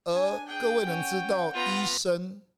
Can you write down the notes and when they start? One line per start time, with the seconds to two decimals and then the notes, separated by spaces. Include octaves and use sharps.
0.14 D4 G#5
0.48 G#4 G5
0.85 C#4 F#5
1.54 B3 F4 A#5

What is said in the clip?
而各位能知道医生